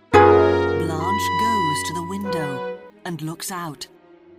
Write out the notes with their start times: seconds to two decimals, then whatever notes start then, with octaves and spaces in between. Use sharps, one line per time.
0.14 F#2 A#3 F4 F#4 G#4 A#4 B4
1.01 B5
2.25 F#3 B4